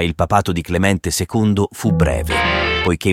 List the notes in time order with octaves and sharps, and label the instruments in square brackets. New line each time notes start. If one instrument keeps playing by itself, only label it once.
[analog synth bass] E3
D#2
[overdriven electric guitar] F3 A#3
F3 G3
A4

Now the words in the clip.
il papato di Clemente II fu breve, poiché